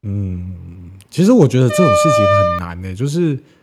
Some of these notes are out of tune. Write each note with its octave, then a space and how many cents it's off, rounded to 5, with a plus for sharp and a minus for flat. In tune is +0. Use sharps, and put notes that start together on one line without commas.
D5 +40